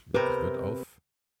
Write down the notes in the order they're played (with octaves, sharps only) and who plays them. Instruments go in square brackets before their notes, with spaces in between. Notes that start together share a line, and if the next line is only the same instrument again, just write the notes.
[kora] C3 C4 A#4 [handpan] B4